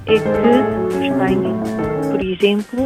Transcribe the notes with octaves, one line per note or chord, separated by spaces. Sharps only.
D#3 A4
G#3 C5
A4
A2 G#4
A4
A2
F#3
C#4
C3
F#3
A2
A2
D#3 A4
C#4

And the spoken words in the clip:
é que, em Espanha, por exemplo,